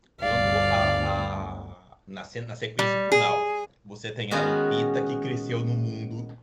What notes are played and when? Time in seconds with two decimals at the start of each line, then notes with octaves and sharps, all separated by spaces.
0.20 G1 D2 D5 F5
2.79 G3
3.12 G#4
4.31 D#3 G#3 B3 C#4 F#4